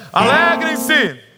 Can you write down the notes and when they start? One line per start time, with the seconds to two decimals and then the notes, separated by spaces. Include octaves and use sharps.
0.20 A3 A#3 C4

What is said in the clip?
Alegrem-se.